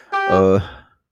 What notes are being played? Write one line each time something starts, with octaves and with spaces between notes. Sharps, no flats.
G4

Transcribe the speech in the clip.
呃。